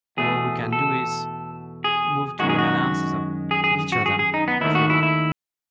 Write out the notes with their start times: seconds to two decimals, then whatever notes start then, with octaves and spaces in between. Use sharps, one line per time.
0.17 E2 B2 A3 G#4
0.73 A4
1.84 G#4
2.39 F#2 D#3 G#3 F#4
2.49 G#4
2.59 F#4
3.51 G#4
3.64 G#4
3.92 F#4
4.06 G#4
4.19 G#4
4.34 D#4
4.48 B3
4.61 D#2 D#3 A3 E4
4.75 F#4
4.90 E4
5.03 E4